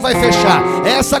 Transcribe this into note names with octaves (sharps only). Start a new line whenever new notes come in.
F3
F3
G#4
F#3